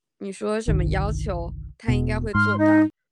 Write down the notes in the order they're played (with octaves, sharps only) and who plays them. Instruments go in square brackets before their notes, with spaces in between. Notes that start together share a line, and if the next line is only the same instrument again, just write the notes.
[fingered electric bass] G1 C2 D#3
E1 B2
[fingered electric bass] G#2 [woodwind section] C6 F6
[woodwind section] D#4